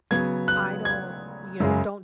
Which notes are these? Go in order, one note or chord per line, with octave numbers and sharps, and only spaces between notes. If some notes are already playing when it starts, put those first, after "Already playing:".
C#3 F#3 B3 G#6
F#6
G#6
F#2 C#3 G#3